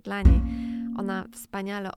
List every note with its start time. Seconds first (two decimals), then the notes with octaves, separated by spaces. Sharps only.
0.25 A#3 C#4